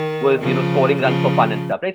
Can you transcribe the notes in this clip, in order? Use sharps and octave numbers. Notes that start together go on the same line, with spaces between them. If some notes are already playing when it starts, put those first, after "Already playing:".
Already playing: D#3
C#3 F3
C#3 F3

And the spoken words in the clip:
was you know scoring runs for fun and stuff, right?